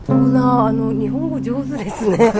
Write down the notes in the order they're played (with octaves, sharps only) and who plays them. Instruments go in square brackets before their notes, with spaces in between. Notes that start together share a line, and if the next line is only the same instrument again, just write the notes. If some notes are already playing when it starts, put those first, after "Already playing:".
[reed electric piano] C#3 G#3 C4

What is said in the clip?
オーナー、あの日本語上手ですね ま。